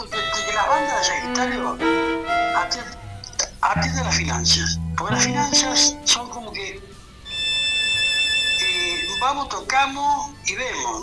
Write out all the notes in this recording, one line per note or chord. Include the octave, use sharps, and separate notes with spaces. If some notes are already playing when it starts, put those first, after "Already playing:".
E5
C#5 A5
B3
E4 A#4
E5 F5
E2
C2 B3
D4
A6 E7